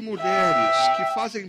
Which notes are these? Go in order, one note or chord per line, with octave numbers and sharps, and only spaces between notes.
E5 G5